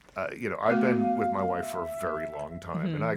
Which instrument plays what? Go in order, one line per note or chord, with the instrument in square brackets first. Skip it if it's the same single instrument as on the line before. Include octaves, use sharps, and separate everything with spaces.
[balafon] A3 B3 F#4 [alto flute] F5
[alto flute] E5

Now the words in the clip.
uh, you know, I've been with my wife for a very long time, and I